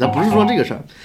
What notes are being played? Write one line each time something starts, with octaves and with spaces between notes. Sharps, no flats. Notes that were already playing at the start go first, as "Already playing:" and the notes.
G#2 F3 A#3 F#5 A#5
F5 G#5
G#2 F3 A#3 F5 G#5
F#5 A#5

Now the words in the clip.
他不是说这个事儿，